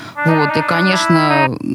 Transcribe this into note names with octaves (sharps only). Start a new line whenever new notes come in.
D4
D#4
D4
D#4
D4
E4
D#4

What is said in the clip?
Вот, и, конечно,